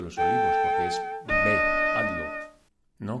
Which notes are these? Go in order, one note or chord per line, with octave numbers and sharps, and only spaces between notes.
A4 G5
D4 D#5